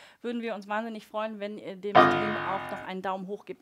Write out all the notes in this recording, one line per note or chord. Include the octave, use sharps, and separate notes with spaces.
G#1 D3 F4 D#5 D6 D#6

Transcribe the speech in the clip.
würden wir uns wahnsinnig freuen, wenn ihr dem Stream auch noch einen Daumen hoch gibt.